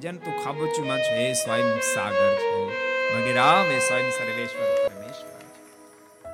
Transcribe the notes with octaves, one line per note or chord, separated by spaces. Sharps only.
G#4
A#4
D#5
C#5
C5
C#5
A#4
C5
C#5